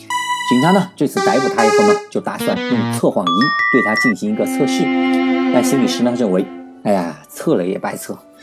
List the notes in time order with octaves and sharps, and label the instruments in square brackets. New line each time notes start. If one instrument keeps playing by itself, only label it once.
[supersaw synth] B5
G4
G#4
[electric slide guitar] A#3
B3
A#2
[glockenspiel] D6
A#6
B6
B6
[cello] C4 F4